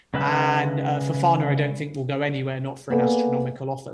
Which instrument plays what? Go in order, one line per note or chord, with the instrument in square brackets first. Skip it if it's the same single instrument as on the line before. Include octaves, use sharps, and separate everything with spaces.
[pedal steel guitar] C#3 G#3 B4 E5 F#5
[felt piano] A#3 B3 G#4 A4 D5 G#5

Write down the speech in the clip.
And uh, Fofana, I don't think will go anywhere, not for an astronomical offer.